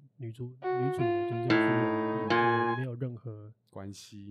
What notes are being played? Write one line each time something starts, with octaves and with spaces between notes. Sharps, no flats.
F#4
F4
A2 D#4
A#2 G#5